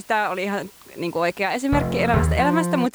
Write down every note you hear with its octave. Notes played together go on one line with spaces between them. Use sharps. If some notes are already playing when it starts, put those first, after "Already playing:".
F1
D#2
F3